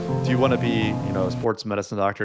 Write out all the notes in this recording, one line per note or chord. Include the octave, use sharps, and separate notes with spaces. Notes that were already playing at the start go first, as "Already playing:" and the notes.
Already playing: F3 A3
C3
F3
B2
C#4
B2
B2
B2